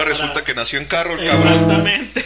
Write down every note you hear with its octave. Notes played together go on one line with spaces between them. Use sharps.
G#2 E3